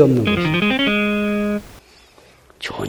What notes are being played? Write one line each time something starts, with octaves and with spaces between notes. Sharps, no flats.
G#3
F3
D#3
F3
G#3
C4
C#4
G#3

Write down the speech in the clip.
없는 것입니다. 좋은